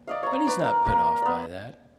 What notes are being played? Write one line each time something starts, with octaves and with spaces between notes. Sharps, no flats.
D5 D#5 F5
C#5 D5 A#5
B4 D5
A#4
A#3 A#4
B3 D5